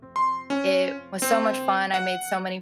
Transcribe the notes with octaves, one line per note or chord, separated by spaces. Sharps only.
C6
C#4
C4
F#5